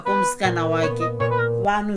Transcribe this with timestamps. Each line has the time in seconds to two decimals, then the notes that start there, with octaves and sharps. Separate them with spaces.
0.06 B3 B4
0.44 A#2
0.82 B3 C#5
1.01 D#5
1.20 A#2 C#5
1.31 B4
1.38 A#4